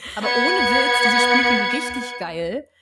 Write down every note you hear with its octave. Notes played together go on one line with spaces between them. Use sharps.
B3 G#6 C#7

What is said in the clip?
Aber ohne Witz, dieses Spiel klingt richtig geil.